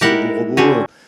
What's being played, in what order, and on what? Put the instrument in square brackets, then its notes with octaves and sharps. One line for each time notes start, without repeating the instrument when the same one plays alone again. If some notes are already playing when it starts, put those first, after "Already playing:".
[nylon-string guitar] G#3 D#4 E4 [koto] G4 A#4 F#5
[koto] D3 C4 C#4 [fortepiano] F#4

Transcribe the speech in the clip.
sur vos robots.